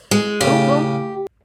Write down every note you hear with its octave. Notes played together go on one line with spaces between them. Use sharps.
G#3
A2 C#3 G4